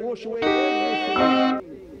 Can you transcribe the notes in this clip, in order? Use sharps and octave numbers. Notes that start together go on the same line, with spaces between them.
D#4 F#4 G4
C4 D#5 E6